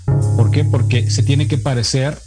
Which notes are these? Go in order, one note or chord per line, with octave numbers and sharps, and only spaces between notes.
G#2 C#3